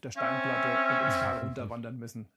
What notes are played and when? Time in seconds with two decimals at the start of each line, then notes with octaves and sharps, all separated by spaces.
0.17 C4 C#4 E5